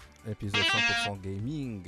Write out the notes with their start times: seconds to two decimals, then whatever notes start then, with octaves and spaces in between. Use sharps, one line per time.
0.54 A#3
0.62 E4
0.69 G4
0.77 A#3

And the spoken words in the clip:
épisode 100% gaming